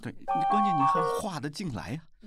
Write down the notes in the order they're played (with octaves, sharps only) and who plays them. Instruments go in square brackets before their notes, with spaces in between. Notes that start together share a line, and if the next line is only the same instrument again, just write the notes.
[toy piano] C#5 A5 D6 [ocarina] G5
[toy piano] D4 F5 C#6
A#5 C#6 D6
[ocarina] A#4 [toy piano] C5 F#5 D6